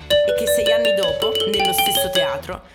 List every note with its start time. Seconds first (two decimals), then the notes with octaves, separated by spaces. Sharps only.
0.10 D5 F#7
0.29 B4
0.47 D5
0.66 D5 F#7
0.85 D5 F7
1.03 C#5 F#7
1.22 A4 F#7
1.35 F#7
1.40 A4 G7
1.54 F#7
1.60 G5
1.65 F#7
1.78 G5 G7
1.86 F#7
1.95 C#5 G7
2.15 C#5 F#7